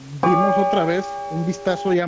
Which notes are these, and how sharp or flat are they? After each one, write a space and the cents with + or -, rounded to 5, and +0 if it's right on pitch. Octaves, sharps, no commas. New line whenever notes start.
G4 +45 C#5 +45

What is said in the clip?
vimos otra vez un vistazo ya